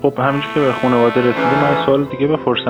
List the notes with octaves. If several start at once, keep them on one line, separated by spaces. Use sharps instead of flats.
A3
G#2 D3 E3 C#4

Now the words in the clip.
خب همینجور که به خانواده رسیدیم من سوال دیگه بپرسم.